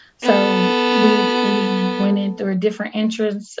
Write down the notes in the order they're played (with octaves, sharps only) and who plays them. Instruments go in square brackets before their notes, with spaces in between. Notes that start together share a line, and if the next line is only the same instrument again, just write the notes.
[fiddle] B3 A4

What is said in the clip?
So we we went in through a different entrance.